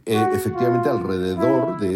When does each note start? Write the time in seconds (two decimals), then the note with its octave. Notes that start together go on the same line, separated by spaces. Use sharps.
0.14 F#4
0.55 F4
1.38 E4